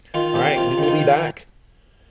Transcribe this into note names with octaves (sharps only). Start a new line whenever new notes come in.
D#3 F4
C3 G4
C3 F4
D#3 F4
D#4
D#3